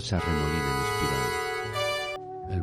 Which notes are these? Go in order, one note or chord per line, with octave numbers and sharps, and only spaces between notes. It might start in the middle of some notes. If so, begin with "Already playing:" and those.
G#4 A4 C#5 F#5 B5
D5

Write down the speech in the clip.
se arremolina en espiral. El